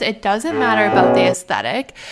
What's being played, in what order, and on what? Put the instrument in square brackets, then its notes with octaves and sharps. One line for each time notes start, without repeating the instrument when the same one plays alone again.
[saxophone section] A2
[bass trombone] B2 [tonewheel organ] C#4 G#4 C#5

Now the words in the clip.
It doesn't matter about the aesthetic.